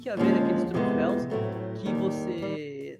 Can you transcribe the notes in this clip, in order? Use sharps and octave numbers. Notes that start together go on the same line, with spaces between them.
D#2 D3 F3 G#3 C#4
F2 C3 E3 G#3 B3
A2 F#3 A3 C4
D#2 D#3 G3
G3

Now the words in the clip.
que haver aqueles troféus que você.